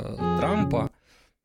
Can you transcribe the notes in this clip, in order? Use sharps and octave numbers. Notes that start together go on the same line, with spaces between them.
F2 G#4
F2
C#3